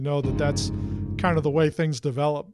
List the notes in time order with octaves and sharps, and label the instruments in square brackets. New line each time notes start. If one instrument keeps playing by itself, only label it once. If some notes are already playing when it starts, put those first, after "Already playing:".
[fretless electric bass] G1 F2 G#2 C#3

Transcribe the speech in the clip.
know that that's kind of the way things develop.